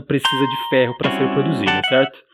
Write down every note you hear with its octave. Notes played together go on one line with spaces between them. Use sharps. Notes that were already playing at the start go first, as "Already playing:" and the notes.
A#5 C6 G6
G3 C4 C#4 E4 F#4
D3 F#3 G4 F#5 A5
E5 F#5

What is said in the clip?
precisa de ferro para ser produzida, certo?